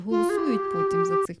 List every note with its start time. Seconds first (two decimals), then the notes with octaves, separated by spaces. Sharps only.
0.10 F4
0.29 G#4
0.37 G4